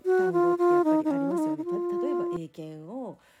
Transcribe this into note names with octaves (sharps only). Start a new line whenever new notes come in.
F#4
F4
F4
D#4
D#4
C#4
F4
D#4
D#4
F4